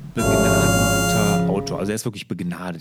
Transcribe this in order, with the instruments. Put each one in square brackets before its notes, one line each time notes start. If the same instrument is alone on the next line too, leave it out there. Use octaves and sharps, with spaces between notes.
[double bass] G#1 C#4 [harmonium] C3 A3 [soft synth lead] F3 [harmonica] F5
[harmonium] C#3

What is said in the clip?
begnadeter Autor. Also er ist wirklich begnadet.